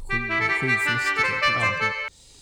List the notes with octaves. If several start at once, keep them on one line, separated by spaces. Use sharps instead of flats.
G4
E4
A4
G4
G4
D4
G4
A4
C5
D5
C5
A4